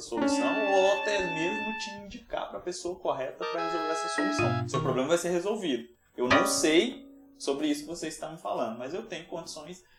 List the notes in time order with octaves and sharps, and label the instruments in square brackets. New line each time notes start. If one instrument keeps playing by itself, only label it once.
[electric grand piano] C#4 D4 [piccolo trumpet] A5
[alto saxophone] A#4 [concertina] D#5 A5 D6 [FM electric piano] E6 G6 A6
[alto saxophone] G#4 [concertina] E5 G#5
[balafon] D4 [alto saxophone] E4
[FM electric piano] G#2 B2 [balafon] F4 [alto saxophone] F5
[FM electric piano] B2 D#3 [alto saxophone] A#4 [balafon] C#6
[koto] B3 C#4 G4 D5 D#5